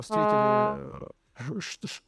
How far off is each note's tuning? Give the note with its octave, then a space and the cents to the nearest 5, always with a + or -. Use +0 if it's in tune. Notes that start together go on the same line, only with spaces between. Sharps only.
G#3 +25